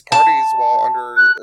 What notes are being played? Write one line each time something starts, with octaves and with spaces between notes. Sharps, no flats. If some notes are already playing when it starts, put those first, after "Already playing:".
A5
F#6